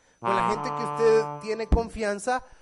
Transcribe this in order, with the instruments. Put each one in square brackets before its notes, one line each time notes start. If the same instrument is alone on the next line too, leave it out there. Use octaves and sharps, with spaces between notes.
[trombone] A#2
D3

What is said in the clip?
Con la gente que usted tiene confianza,